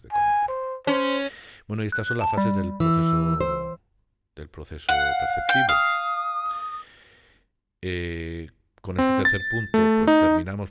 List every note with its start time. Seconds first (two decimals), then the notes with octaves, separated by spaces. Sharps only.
0.13 G#5
0.48 C5
0.87 C#4 C5
1.92 F#6
2.21 A5
2.38 G3
2.80 E3 E6
3.41 C5
4.89 F5 F#5
5.49 G5
5.69 F5 D#6
8.99 C4
9.25 A6
9.74 A3
10.07 D#4